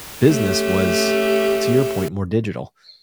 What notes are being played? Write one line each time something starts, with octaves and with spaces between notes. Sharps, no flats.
A3 C#4 G4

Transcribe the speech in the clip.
business was, to your point, more digital?